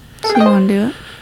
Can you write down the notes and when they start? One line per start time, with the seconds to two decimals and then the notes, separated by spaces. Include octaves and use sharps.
0.24 A4
0.29 G#4
0.35 G5
0.40 D#5
0.46 C5